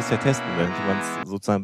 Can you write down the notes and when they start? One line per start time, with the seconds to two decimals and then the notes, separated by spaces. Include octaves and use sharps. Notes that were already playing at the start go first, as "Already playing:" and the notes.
Already playing: B2 A#3 C#4 E4
0.26 B5
0.64 E3 G#3 B3 E4 A#5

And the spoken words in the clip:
es ja testen und dann hätte man es sozusagen